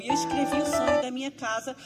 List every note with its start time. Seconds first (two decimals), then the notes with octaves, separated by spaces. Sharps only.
0.10 E3 A5
0.31 G5
0.38 D4
0.52 D5
0.66 D4
0.73 E5
0.87 D5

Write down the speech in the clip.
E eu escrevi o sonho da minha casa.